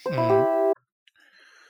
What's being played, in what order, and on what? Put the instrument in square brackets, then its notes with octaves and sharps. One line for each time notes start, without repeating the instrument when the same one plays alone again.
[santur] C5
E4
G4